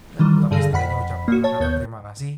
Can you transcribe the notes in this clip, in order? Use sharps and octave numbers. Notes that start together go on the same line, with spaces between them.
D#3 E3 G3
G2 D3 G#4 A4 F5 A#6
F2 F#5 B5 B6
A#3 F#4
C#5 A5 A6
D#2 B3 C#5 G6